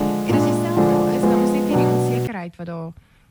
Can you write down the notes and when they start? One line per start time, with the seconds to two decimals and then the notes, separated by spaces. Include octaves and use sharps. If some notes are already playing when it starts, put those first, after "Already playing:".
Already playing: D3 F3 G#3 D4
0.29 A#2 G#3 D4
0.77 D3 F3 G#3 D4
1.23 F3 G#3 B3
1.71 B2 F#3 D4